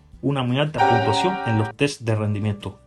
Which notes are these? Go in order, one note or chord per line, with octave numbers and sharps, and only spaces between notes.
C#4 G4 F#5 G5 A#5